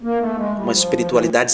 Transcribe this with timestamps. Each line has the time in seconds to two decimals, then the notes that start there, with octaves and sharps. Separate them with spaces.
0.03 A#3
0.21 A3
0.37 G#3
0.55 G3
0.72 F3
0.97 F3
1.06 E3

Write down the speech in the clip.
uma espiritualidade